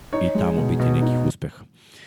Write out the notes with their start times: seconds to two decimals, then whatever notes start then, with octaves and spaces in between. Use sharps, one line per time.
0.13 D#4 C#5
0.35 G#3
0.58 B2
0.80 B2
1.02 D#4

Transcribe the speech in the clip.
i tamo biti nekih uspeha.